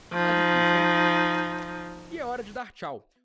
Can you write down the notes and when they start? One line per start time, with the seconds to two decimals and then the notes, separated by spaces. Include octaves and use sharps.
0.13 F3 D#4